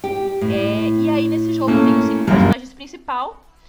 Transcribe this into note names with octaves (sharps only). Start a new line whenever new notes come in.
G4
A2
A3 A#3 C#4
G1 F#2 G3 A#3